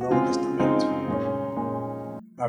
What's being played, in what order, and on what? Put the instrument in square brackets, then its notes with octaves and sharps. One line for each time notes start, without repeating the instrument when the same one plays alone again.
[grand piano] F#4
C#3 G#3 C4 F4
C#3 G#3 C4 D#4
A#2 G#3 C#4
A#2 G#3 C#4